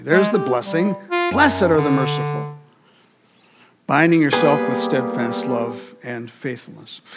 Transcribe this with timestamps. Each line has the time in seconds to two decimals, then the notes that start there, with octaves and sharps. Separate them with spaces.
0.12 G#3
0.33 G4
0.64 G3
1.11 F4
1.32 F#2
1.77 D3
4.33 G3 A#3 B3 G4 G#4 B4